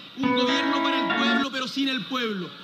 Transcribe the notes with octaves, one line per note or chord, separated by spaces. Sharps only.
B3
C#4 D#4 E4
A3 A#3 F4 F#4 F5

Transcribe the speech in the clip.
un gobierno para el pueblo pero sin el pueblo.